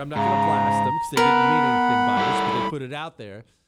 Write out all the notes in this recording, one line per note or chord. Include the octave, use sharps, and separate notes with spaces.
G#2 C#3 A#5
B3 A#4 F#5 B5
G3 E4 A4